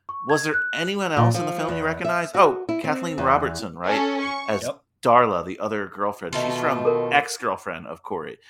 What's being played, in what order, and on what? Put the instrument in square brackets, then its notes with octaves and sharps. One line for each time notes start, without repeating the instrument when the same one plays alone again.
[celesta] C#6
G#6
F#6
[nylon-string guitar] A#2
F3
E2
E5
F#4
E4
C4
E2
[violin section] C#4 A4
C#6
[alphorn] B2 [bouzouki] D#3 A3 F4
[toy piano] A4 A#4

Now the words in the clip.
Was there anyone else in the film you recognize? Oh, Kathleen Robertson, right? As Yep. Darla, the other girlfriend. She's from ex girlfriend of Corey.